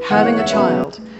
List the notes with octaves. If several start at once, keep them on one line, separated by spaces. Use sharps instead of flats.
E3 G#3 B3 F#5
C#5
E5
B2 F#3 C#4 B4